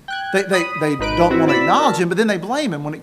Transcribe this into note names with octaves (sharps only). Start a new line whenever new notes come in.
G5 F#6 G#6
B5 D#6
G#1 D#4 B4 F#6 D7
C4 E4 F#4
D5 E5 B5 E6 B6
A#4 A5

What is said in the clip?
They, they, they don't want to acknowledge him, but then they blame him when it